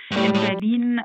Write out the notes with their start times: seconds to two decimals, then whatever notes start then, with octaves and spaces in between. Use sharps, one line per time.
0.11 G2
0.16 A2 G3
0.34 A2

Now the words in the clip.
in Berlin.